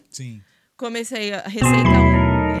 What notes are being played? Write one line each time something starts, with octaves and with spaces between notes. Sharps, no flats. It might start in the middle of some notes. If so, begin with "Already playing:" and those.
B2 C4 G#4 C6 E7
D#2 F#3 A3 E4 B5 C7
D#4 A4 A#4